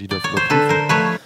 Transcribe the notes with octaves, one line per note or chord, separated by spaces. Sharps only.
D5
C#5
C5
D3 A4 B4
A#4 C5
F3 A3 B4 C#5